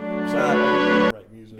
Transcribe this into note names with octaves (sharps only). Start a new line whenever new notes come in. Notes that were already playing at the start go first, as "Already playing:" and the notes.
Already playing: F#3 A3 D4
B4 C#5